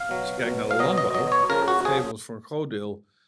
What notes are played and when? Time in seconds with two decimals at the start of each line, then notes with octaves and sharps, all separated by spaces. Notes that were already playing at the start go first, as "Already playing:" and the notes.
Already playing: F5
0.09 B2 F#3
0.44 B2 F#3
0.71 F5
0.79 B2 F#3 D#5
0.98 D#5
1.14 B2 F#3 D#5
1.32 C#5
1.50 C#3 F3 A#4
1.68 F#4
1.85 C#3 F3 G#4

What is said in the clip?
Als je kijkt naar de landbouw, Flevoland is voor een groot deel